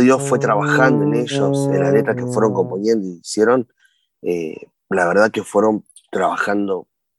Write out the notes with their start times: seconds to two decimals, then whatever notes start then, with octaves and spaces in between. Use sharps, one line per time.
0.15 C#3
0.53 D3
1.30 C#3
2.06 B2